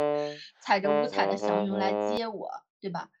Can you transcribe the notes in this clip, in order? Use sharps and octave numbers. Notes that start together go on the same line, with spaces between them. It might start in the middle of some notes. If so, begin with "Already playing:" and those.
Already playing: D3
D3
G2
G#2
G#2